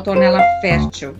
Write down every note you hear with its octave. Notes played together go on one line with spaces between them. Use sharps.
C5
F5
D2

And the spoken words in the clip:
torna ela fértil.